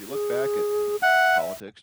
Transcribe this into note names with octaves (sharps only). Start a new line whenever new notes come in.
G#4
E5 F#5